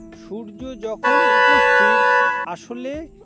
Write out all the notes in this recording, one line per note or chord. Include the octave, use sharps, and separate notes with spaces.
B4 C#5 A5 B5